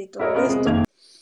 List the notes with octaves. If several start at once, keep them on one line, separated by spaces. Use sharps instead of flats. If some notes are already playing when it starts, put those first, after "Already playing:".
E4 F#4 A#4 C#5 D#5
B3 C#4 F4 A#4
C3 G#3
F#1 D#3 A#3 G#6 F7